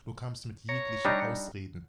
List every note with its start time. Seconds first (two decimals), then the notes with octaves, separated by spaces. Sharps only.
0.69 C#5 A#5
1.05 G3 D4 D#4